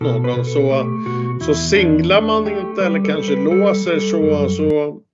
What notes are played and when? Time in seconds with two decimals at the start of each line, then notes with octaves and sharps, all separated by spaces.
0.01 B2 A4
0.24 B4
0.36 B2
0.47 A4
0.70 A3 G4
1.06 B2 F#4
1.41 E2 E4
1.76 E2 D4
2.11 A3 D4
2.45 A3 G4
2.80 G3 B4
3.04 A4
3.16 G3
3.28 B4
3.51 G3 A4
3.85 G3 A4
4.21 F#2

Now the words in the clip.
någon så, så singlar man inte eller kanske låser så, så